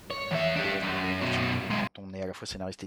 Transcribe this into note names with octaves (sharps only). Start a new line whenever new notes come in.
C#5
E2 E5
D4 G4
F#2
F#2 B2
B1 G#3